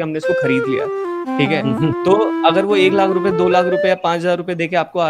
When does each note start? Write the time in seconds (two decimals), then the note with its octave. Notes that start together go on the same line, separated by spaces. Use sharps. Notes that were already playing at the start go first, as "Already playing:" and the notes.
0.23 C5
0.44 A#4
0.64 G4
0.79 A4
0.85 G4
1.05 F4
1.26 C4
1.46 G3
1.61 A3
1.78 E4
1.92 F4
2.08 E4
2.69 D4
2.89 E4
3.10 F4
3.31 A4
3.51 C5
3.72 D5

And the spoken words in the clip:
हमने इसको खरीद लिया ठीक है? तो अगर वो एक लाख रुपए दो लाख रुपए या पाँच हज़ार रुपए देके आपको आ